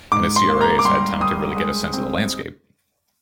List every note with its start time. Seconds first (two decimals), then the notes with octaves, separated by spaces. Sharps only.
0.12 G#2 D6
0.36 C6
0.49 A#3
0.61 A#5
0.79 D6
0.85 G3 C6
1.20 G3 D#6
1.56 G#3
1.94 C4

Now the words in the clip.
and the CRA has had time to really get a sense of the landscape.